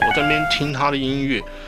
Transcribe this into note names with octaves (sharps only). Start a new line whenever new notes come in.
G#5
F#5
F5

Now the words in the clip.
我在那边听他的音乐。